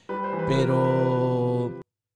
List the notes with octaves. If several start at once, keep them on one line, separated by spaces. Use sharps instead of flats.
G3 B4
C5
E3
B4
F3 A#4
B4
D3
B4
F3 B4
C3
F3